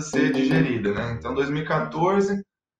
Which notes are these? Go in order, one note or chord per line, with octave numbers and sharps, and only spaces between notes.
C3 A#3
C3
C3
B2 F#3
D#2
D3
A#3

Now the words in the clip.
ser digerida. Né? Então, em 2014,